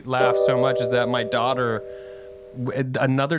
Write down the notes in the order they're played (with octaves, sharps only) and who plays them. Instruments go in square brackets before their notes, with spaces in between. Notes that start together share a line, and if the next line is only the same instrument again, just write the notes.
[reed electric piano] G4 B4 D5 D#5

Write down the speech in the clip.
laugh so much is that my daughter, another